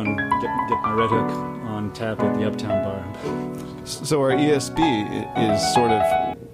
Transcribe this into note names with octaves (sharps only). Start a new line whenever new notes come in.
C#3 G#3 C#4 D7
G#6
B5
A5
B5
B5
D6
C#6
D3 F#3 B3 D4 B5
B2 G#3 B3 D4
E5
D3 F#3 B3
B2 F#3 C#4 F#5
A5
G#5
E3 G#3 C#4 F#5
E5
F#5
G#5
F#5
E5
F#5